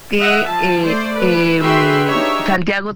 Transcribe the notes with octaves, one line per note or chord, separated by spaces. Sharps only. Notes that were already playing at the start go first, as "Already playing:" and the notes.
D#5 E5 F#5
F3 A5
A3 C5 D5
B4
F#4 G#4 B4 E5 G5 C6
D4 D#4 G4 C#5 E5